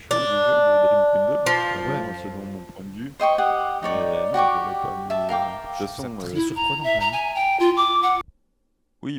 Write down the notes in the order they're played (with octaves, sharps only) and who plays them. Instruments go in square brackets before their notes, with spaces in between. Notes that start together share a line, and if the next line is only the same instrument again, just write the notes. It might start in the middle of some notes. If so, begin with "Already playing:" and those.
[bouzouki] D4
F3
[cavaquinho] C5 D#5 G5 C#6
G4 F#5 D#6
D#4 C#5 D5
F#4 G4 C#6 D6
E5 A5
A#4 F5 G5 D6
[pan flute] E4
A#5
E5
A#5
G#5
G5
F4
D6
F#5